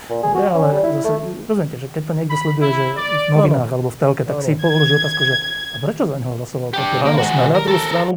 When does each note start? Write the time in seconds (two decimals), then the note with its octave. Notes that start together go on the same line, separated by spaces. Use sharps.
0.10 A#2
0.23 G#4
0.35 F#4
0.54 C#4
0.72 G3
0.83 E4
1.04 A3
2.29 B5
2.60 E4
2.96 D5
4.64 G#6
6.73 D4 G4
7.05 A#3
7.18 G#3 F#4
7.55 A#4
7.68 A4 A#4